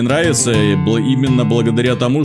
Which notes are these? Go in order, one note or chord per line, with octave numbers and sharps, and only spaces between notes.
A2
A#2
C3
D3
D3
D3